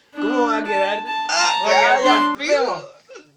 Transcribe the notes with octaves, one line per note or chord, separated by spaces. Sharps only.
D4
A5
A5
A5 A#5
C#5 A#5
D4 C6